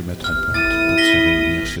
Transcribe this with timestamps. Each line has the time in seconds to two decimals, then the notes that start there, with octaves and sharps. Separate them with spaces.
0.24 F6
0.54 E4 D#6 A6
0.98 A#6 B6 G7